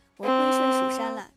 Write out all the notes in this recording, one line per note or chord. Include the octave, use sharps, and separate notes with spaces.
C4